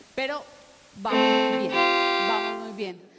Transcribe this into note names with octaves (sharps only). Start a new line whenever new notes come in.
A3 C4
F4 G4